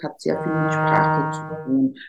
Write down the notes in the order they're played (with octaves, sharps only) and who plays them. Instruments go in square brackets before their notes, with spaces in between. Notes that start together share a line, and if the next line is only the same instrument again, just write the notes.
[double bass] D#3